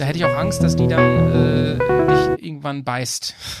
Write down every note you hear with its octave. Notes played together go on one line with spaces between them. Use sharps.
B2 C#5
E2
E2
B2
B2 C#5
E2
B2
B2
D2
B4
D2 F#4
E4
D2 F#4